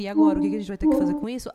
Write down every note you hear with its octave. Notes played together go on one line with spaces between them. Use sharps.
D#4
D4
D#4
C4
D4